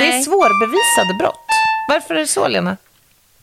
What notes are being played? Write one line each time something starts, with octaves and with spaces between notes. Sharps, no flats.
D6
A#5
A5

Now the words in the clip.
Det är svårbevisade brott. Varför är det så, Lena?